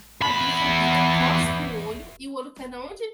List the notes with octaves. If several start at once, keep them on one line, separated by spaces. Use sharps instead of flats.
E2 B5